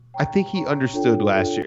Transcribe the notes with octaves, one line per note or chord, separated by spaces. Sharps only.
C#5 G5 A#5 C#6
C#5 G5 A#5 C#6
D4 F4 A4 C#5 G5
D4 F4 A4 C#5 G5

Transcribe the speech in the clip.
I think he understood last year.